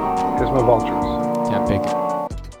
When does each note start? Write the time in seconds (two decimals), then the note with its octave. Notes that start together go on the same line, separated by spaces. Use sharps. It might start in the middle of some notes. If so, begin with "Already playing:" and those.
Already playing: C3 D#3 F#3 A3
0.24 D3 F3 A#3
0.56 D3 F3 A#3
0.87 D3 F3 A#3
1.19 D3 F3 A#3
1.51 D3 F3 A3 C#4
1.82 D3 F3 A3 C#4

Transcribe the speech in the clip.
Kiss my vultures. Can't pick it.